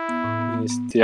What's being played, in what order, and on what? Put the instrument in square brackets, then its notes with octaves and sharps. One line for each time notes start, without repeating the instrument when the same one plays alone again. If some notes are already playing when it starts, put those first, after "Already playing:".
Already playing: [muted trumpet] E4
[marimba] B3
A2
B3
B3
B3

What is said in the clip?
Este,